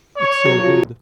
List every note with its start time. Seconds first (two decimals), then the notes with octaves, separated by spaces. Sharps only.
0.17 C#5
0.45 F#3
0.60 F3